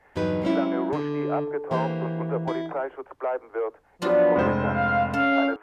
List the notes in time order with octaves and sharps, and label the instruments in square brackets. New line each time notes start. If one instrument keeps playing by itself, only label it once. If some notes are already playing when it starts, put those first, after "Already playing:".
[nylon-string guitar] E2 G2 D3 F#3 D#4 B4
F#3 G#3 C#4 E4
D3
E3 A#3 G4 C5
E4
[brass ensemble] F3 F#3 B3 [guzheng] D4 F4
[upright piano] F1 G#2 C5
[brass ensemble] F5
[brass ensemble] C#4 F5 [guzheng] A4